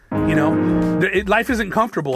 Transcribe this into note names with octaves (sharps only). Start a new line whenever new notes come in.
G#2 D#3 G#3
A#2 F3 A#3 D#4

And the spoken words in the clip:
You know, it, life isn't comfortable.